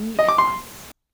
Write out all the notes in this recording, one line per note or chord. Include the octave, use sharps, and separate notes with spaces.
D#5
D6
C6